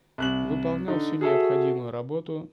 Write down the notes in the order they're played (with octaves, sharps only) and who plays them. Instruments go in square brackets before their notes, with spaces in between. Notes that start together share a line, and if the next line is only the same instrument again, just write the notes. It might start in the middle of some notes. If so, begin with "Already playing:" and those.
[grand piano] C2 F#6 F#7
D3 D#4
[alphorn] F#4 [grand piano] G#4 A4 E5